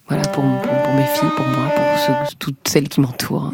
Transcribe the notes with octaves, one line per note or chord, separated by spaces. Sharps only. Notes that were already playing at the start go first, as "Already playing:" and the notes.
G3
D4
D#4
D4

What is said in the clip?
Voilà pour, pour pour mes filles, pour moi, pour ceux, toutes celles qui m'entourent.